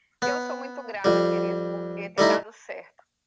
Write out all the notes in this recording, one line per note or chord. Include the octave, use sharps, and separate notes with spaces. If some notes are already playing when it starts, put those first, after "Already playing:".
B3
F2 G3
G3 A3 D#4 E4